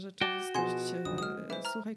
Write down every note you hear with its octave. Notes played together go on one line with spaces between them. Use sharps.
F#4 D5 G5 A5
B2 F3 G#4 F#5 C6
F#1 B1 D3 D#6
G#3 D#6 F6
E3 C5 E5
A#5 F6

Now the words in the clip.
rzeczywistość. E, Słuchaj,